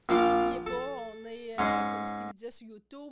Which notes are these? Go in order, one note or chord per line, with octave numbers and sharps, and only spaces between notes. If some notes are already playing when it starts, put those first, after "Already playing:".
A#1 F3 F4 D6
A4
G#2 C#4 C6